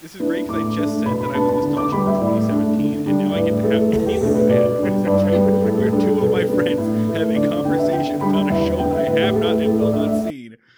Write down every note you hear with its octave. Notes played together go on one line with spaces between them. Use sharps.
E3 B3 D4
A2 D6
A3 D4
B2 B5
B5
B3 D4 A5
A5
D3
D6
G3 B3 B5
E5
A2 D5
A3 D4
D3
G3 D4
D5
A2 B4
E3 A3 A4
E2 A4
G4
B2 A3 D4 A4
B4
B2 D5
G3 D4
G2 D5
B4
G3 B3
A4
A2 A4
A4
G3 D4 A4
A4
B2 A4
B3 D4
A2
E3 A3
D3 D5
D5
D4 G5
B3
E5
D3 G5
G3 D4 B5
E2 E5
D3 B3 G5
E5
A2 B4
G4
E3 A3 A4
A4
A2 A4
D5
A3 D4 E5
E5